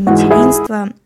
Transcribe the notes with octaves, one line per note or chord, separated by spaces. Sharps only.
G#2 E3 G#3 F#4
E4 G#4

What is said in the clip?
материнства,